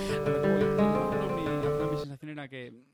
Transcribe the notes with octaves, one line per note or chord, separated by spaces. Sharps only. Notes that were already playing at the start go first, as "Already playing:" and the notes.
Already playing: G3 D4
D3
D3
G3
D3
G#3
C4
D3
C4
D3
D3
C4